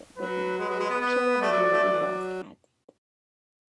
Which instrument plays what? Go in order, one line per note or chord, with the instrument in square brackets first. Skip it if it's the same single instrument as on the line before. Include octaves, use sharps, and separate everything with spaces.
[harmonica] F#3 [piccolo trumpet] B4
[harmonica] G#3 [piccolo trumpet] B4
[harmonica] F#3
G#3
B3
[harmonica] B3 [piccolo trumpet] B4
[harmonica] A3 [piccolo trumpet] D5
[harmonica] F#3
F#3
A3
F#3
E3
F#3